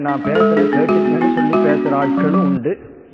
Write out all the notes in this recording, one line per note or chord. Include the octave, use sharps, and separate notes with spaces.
D4
G#3
A4
G#3
D4 G#4
B3
G#3 F#4
B3
B3 E4
B3
G#3 F#4
D4
C#4
C#4
F#3
F#3